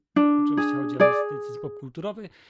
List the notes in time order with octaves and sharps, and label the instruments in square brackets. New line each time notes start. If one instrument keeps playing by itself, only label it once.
[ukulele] D4
G#4
G#4 D5